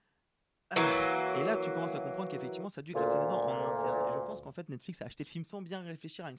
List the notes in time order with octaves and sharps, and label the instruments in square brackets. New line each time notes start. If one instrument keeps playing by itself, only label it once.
[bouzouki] E3 F#3 A#3
[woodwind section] D2 A#2